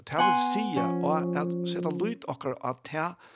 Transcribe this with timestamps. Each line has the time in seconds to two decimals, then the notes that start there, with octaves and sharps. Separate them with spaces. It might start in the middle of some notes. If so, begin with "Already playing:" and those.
0.18 B3 F#5 G#5 C6
0.76 F3 C#4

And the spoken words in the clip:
Det vil si at sette lyd akkurat at det